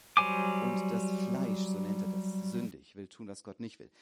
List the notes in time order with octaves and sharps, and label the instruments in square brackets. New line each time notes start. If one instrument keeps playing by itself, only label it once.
[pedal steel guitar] F#3 G3 C5 G#5 D6